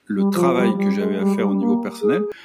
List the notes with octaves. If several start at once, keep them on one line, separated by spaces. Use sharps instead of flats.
G3
F3
G3
G3
G#3
G3
G3
A#3
G#4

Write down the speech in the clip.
le travail que j'avais à faire au niveau personnel,